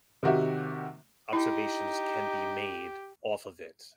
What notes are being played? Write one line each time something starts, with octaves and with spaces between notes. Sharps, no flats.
C3 D#3 F#4 G4 E5
D#4 E4 G4